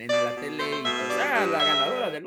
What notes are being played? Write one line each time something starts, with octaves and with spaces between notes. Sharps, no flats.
B2 D5
B2
A3 C5
C5
B2 E5
E5
G2 D5
G2
G2 E5
D3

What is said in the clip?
en la tele y pues, ah, la ganadora del